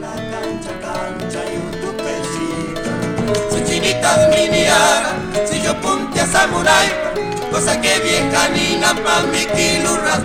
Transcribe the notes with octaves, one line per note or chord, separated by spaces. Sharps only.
A3
E4
F#3
F#3
A3
E4
A3
E4
E3
E3
A3
E4
G#3
B3
B2
D#4
G#3
B3
C#4
F#4
G#3
A4
C#4
F#4
B3
D#4
F#3
G#4
B3
D#4
A3
C#4
F#3
G#4
A3
C#4
G#3
C#4